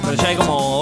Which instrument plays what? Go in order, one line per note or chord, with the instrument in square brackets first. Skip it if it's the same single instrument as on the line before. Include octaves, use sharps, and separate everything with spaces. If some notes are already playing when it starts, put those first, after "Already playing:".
[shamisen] F4
F4